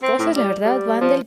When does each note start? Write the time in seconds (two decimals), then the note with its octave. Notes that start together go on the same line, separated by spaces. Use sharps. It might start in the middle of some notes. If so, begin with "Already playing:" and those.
0.02 C4
0.19 A2
0.35 G3
0.64 G3
1.01 F3